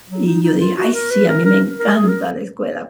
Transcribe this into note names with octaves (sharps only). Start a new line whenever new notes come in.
F#3
D#4
D#4
F4
F#4
A#4
B4
A#4
A#4
A#4
G#4
A#4